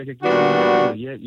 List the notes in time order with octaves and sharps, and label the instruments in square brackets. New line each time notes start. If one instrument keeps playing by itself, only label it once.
[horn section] A#2 G3 B3 D4 F#4